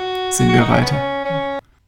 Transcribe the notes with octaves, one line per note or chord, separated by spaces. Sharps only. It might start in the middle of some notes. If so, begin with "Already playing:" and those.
Already playing: F#4
F#4
F#4
D#4
C#4
B3
C#4
C#4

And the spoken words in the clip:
sehen wir weiter.